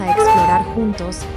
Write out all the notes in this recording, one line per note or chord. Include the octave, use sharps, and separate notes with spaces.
G#5
A4
A5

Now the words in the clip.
a explorar juntos